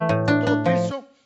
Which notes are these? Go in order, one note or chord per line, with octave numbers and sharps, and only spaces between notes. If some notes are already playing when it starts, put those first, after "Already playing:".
Already playing: E3 A3
A2
D4
D4
F3